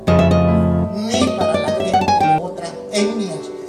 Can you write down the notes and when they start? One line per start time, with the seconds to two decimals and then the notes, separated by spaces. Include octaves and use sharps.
0.07 F2 C#3 F3 A3 D#5
0.19 E5
0.31 D#5
1.14 E5
1.21 D5
1.27 D#5
1.41 D#5
1.54 D5
1.68 D#5
1.80 E5
1.93 F#5
2.01 A5
2.08 G#5
2.20 D#3 G5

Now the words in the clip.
ni para la gente de otras etnias.